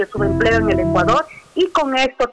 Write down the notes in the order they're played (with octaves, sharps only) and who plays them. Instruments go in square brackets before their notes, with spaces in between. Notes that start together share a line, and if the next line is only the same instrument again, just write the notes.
[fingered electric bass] F#1 F2 C3 [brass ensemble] E4
[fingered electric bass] F#1 F2 C3 [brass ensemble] E4
[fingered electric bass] F2 D3 F#3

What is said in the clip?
el subempleo en el Ecuador y con esto